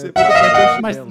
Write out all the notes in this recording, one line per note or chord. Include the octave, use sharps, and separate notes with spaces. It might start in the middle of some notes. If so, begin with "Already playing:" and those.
E5 F#5
D#5
E5 F5
D#5
D#5 F#5